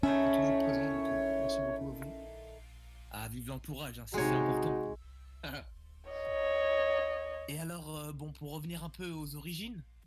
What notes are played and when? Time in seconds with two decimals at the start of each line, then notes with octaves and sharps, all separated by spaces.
0.03 D#3 A3 C#4 E4 C#5
4.14 C3 G#3 D#4 F#4 C#5
6.10 C#5 D#5